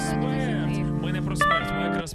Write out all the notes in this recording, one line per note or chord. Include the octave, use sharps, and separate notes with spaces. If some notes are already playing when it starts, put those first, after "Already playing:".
Already playing: D3 F3 A3 G5
D5
E5
E3 G3 D4 F5